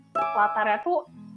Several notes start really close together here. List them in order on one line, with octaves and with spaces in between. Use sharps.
E5 G#5 D6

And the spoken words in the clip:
latarnya tuh